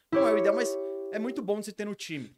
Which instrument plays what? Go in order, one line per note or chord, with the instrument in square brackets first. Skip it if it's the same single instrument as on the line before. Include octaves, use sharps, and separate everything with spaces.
[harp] E4 G4 C#5